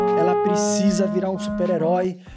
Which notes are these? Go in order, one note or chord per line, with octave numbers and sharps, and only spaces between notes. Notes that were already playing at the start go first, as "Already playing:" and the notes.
Already playing: F#3 A#3 G#4
G#3
G#3
F#3 A#3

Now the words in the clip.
ela precisa virar um super-herói